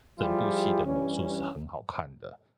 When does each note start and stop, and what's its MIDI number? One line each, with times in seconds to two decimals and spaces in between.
0.19 0.81 53
0.19 0.81 55
0.19 0.81 64
0.19 0.81 65
0.19 0.81 67
0.19 0.81 68
0.85 1.50 43
0.85 1.50 52
0.85 1.50 55
0.85 1.50 61